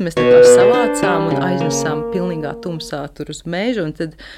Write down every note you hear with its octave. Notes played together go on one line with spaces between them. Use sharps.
B2 C#5
C#5
B3 D5
C5
D4 C5
G3
C#3
A#3